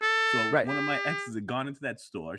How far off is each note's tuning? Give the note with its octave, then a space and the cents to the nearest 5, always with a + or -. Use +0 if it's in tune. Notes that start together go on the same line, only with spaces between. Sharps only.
A4 +15
G4 +35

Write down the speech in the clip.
So Right. one of my exes had gone into that store.